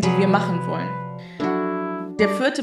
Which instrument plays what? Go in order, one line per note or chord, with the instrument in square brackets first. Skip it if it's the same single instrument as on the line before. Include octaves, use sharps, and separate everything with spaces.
[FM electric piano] C3 D5 [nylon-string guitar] F3 [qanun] F#3 G#4 B5 [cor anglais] B4
[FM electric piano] F#3 A4 [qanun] D4 F#4 [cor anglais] E4
[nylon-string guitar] G3 A4 [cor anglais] D5